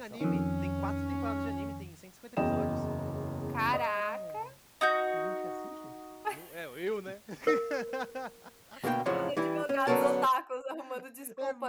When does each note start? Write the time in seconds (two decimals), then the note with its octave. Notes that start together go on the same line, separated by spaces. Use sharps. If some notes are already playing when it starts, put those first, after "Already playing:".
0.21 F2 D#3 C#4
2.37 F#1 E2 C#3 D#5 G5 E7
3.74 D#5
4.81 D#4 F#4 G6
7.47 A#4
8.84 D2 B2 A#3 F#4 G5
9.06 F2 A2 C#3 F3 F#3
9.37 E3 G3 E4
9.69 C#4
9.87 D3 F#3 B3 C#4 A#4 A5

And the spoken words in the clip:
Tem anime. Tem quatro temporadas de anime, tem 150 episódios. Caraca! Tem gente que assiste? É, eu, né? Os advogados otakus arrumando desculpa.